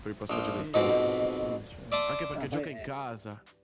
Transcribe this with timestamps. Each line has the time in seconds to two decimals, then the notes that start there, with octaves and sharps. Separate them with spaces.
0.30 A#1 F3 G5
0.74 F2 G#2 B2 C4 B5 D6
1.92 D5 E5 A5 C6 D6 D#6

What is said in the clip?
Per il passaggio del Sì, turno. Sì, sì, sì, certo. Anche perché Ah, gioca poi in casa.